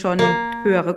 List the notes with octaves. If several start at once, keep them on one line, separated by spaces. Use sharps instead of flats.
A#3